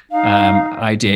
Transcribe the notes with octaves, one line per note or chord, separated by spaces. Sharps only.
D#4 F5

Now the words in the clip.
um, idea.